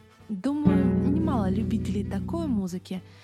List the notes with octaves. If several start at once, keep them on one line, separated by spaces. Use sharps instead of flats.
B1 F2 F#3 G#3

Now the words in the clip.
Думаю, немало любителей такой музыки,